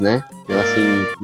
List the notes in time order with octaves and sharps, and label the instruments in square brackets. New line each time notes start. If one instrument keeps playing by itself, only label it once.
[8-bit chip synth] G#2 A#3 F4 [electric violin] A#4 [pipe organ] D5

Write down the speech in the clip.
né? Eu, assim.